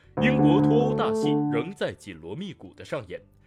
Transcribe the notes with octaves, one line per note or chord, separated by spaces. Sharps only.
D2
D3
D2
A3
A3
D3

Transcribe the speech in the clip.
英国脱欧大戏仍在紧锣密鼓的上演。